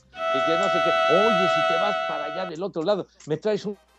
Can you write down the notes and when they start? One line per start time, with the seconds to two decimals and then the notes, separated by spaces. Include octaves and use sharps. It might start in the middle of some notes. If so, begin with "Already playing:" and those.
0.19 E5 F#5